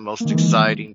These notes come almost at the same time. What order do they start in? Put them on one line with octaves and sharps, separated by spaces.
A#3 D#3 G#3 E3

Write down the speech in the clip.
most exciting